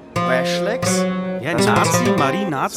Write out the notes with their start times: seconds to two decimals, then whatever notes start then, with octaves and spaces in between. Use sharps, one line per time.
0.16 F3
0.82 F3
0.86 F#3
1.58 G3
1.67 G#3
1.76 F3
1.85 E3
1.94 F3
2.05 G3
2.18 C4